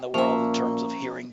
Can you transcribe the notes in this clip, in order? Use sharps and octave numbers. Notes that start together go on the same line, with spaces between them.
A#2 F3 A#3 C#4 E5 A#5